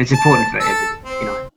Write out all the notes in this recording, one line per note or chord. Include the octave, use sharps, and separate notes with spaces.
A5
A4 E6
C4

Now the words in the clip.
It's important for everything. You know.